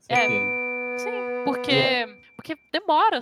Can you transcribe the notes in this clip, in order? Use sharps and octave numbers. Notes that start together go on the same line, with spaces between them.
B3 D7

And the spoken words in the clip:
é, sim, porque, porque demora,